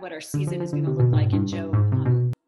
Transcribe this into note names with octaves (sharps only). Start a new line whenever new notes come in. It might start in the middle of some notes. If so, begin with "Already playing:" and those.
D3
F3
F3
D3
C3
B2
G#2
G2
G2
G#2
C3
B2